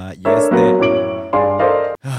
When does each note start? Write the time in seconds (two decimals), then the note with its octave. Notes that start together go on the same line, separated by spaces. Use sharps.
0.25 A3 D4 A#4 C#5 E5
0.51 F#3 A#3 B3 F#4 B4 C5
0.79 F#2 A2 C#5 D6 D7 F#7
1.33 G2 D4 G#4 D5 F5 C6
1.59 A4 A#4 C5 D5 D#5 F5